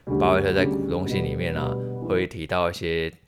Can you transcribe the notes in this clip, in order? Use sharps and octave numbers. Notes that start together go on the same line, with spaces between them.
D2 C#3 G3 C#4 G4
D2 C#3 G3 C#4 G4
B2 G3 B3
B2 G3 B3
E3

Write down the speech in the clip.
巴菲特在股东信里面啊，会提到一些